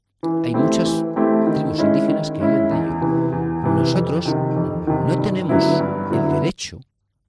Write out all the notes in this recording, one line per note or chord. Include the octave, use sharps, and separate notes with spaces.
E3
A3 C4 E4 G4
E3
A3 C4 E4 G4
D#3
G#3 C#4 E4
D#3
G#3 C#4 E4
E2
C3 E3
E2
C3 E3
F2
C3 D#3
F2
C3 D#3
G2
D3 F#3 B3 E4
G2
D3 F#3 B3 E4